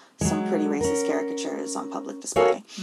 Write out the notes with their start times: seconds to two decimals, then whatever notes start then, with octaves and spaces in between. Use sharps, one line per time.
0.21 F#3 G#3
0.81 C#4 A#4
2.36 F#4 A4 A#4 C#5 F5 G#5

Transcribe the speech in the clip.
some pretty racist caricatures on public display.